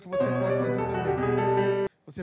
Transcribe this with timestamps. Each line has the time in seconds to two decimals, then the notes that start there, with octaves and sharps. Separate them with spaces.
0.13 C#5
0.20 B2 C5
0.35 C#5
0.41 G3
0.46 C#5
0.50 D5
0.60 B2 B4
0.78 E2 A4
0.94 F#4
0.98 G3
1.08 G4
1.18 B2
1.23 G#4
1.37 G3 A4
1.57 G3